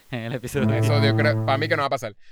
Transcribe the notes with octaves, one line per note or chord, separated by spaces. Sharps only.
A2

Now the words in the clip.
en el episodio. Eso yo creo, para mí que no va a pasar.